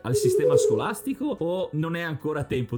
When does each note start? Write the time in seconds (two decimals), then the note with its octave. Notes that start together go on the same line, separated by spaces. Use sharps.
0.13 G#4
0.23 F#4
0.33 G#4
0.43 B4
0.53 A4
0.63 G#4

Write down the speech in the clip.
al sistema scolastico o non è ancora tempo?